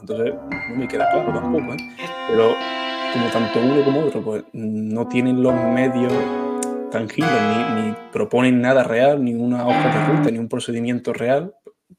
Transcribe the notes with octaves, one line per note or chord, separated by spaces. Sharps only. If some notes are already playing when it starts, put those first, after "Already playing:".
D5
C#2
C7
C#2
F5
F4
F2
B3
D7
C4 F4
E4
B3
C4 E4
B3 C#4 F#4 G#4
F3 A#3 E4 G#4 D#5 F#5
D#3 D4 A4 C5 D5 G5